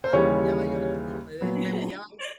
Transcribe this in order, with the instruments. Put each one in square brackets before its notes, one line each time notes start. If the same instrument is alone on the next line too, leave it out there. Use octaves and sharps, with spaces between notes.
[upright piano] C5
D#2 C#3 E3 G3 C#4 C#5
A#2 F#3 B3